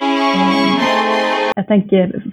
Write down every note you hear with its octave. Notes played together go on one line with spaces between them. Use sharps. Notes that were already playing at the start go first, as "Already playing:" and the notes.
Already playing: C#4 E4 G#4
C#6
C#6
A3 C4 D#4 G#4 C6
C6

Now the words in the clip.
um, jeg tenker